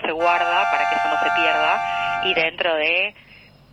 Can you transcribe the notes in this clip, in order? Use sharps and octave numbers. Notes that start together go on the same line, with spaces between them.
F5 G5 A5 D6